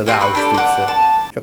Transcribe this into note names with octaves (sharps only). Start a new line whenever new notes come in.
C4 G4 G#5
B5 C#6 F#6
D4 G4 A4
F#5 D6
A5